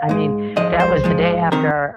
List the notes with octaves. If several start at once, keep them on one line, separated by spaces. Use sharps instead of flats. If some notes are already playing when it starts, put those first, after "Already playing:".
Already playing: F5
G#2 G#3
G#2 F3 G#3 D#5
C5
G#2 F3 G#3
C3 D#3 A#4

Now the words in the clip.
I mean, that was the day after our,